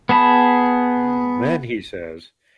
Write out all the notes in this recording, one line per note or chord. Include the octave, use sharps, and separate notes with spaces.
B3 G#4 A5 B5